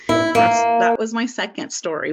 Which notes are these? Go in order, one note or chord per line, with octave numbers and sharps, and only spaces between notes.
E4
A#3